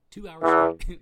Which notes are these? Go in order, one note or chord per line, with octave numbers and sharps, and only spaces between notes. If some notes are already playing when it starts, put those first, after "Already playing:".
E2 E3